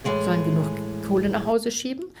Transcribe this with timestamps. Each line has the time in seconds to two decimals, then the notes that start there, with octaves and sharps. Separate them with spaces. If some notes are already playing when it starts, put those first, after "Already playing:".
0.04 A2 E3 G#3 G#4 A4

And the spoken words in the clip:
sollen genug Kohle nach Hause schieben,